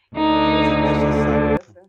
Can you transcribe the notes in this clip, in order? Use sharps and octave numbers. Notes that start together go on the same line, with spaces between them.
D2 D3 D#4